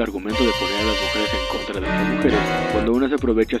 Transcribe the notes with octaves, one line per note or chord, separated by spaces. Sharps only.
C5 D5 A#5 C6 D6 F#6
D3 F#3 D4 D#4
D#3 E3 B3 C#4 F#4 C5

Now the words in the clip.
argumento de poner a las mujeres en contra de otras mujeres cuando una se aprovecha